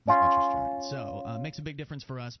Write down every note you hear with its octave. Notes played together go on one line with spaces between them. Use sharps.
C#4 F4